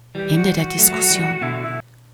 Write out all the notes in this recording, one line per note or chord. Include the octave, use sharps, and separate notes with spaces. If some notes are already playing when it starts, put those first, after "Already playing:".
E3 G3 G4
F#4
F#4
F#3 A3
G3
F#3 A3
E3 G3
B2 D3 E4
E4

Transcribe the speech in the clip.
Ende der Diskussion.